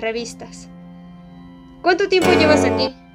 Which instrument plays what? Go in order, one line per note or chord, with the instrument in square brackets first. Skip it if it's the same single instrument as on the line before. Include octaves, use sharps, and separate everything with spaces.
[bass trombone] F#2 [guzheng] A3 C#5 F#5